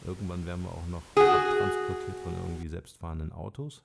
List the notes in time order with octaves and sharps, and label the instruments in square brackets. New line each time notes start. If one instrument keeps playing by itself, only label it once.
[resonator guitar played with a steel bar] F#4 G#4